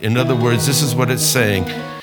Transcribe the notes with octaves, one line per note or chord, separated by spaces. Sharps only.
D#3 E4
F#4
G#3
A#4
D#3 B4
B3
D#3
G#3
D#3
B3
A#3 A#4
B4
A#3
C#5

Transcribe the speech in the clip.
In other words, this is what it's saying